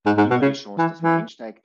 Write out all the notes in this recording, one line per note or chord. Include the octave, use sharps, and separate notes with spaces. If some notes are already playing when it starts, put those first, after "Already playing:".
G#2
G#2
B2
C#3
E3
E3